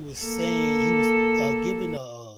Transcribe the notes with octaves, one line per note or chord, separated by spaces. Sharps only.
A#3 A4